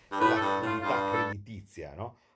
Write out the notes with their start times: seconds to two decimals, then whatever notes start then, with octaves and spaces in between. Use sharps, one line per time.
0.12 G2
0.20 A2 B4
0.36 A4
0.41 G2
0.62 A2 F4
0.82 G2 F4
1.13 A4